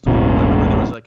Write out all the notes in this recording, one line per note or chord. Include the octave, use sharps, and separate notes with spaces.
E1 A1 B2